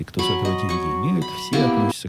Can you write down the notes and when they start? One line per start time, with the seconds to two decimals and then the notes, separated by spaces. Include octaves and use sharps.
0.19 F#3 B5 C#6
0.45 D#5
0.69 F#3 C#6
1.22 B5
1.53 A#3 B3 E4 G4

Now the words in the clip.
и кто с этого деньги имеют, все относятся